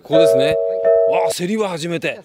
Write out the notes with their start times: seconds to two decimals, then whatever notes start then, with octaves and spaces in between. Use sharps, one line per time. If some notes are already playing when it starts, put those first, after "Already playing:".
0.13 A#4 C#5 E5
0.85 A#4 C#5 E5